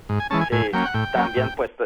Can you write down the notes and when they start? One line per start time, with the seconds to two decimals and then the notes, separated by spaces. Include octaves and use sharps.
0.09 G#2
0.20 G#5
0.30 E3 G#3 C#4 A5
0.41 G#5
0.52 A2 G#5
0.73 F#3 A#3 C#4 G5
0.85 F#5
0.94 A2 G5
1.15 F#3 A#3 C#4
1.37 A2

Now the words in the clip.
Sí, también pues